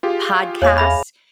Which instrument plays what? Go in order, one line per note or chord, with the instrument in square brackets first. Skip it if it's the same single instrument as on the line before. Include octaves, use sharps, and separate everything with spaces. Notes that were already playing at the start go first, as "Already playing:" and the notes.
[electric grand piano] F4 G4 G#4
[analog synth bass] E2 [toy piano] C#5 D#5 [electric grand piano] F5 G#5
[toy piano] G#4 E5 B5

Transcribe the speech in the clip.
podcasts,